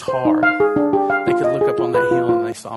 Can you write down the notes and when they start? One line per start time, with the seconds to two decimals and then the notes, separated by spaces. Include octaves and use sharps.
0.08 C5
0.25 D#4
0.43 F5
0.60 G#4
0.76 D4
0.93 G4
1.10 F5
1.27 F4
1.44 D#5
1.61 G#4
1.78 F4
1.94 B4
2.11 F4
2.29 F4